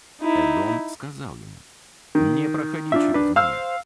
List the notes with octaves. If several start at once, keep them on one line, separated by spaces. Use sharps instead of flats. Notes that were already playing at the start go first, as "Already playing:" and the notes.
D#4 E4
D#3
D4 F4 E5
D4 B4
C5 F5 E6 F6